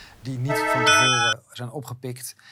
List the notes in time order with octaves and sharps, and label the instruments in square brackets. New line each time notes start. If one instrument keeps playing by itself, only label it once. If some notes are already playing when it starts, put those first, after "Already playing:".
[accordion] D#4 A4 E5
[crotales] E6 F#6 D#7
[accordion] G#5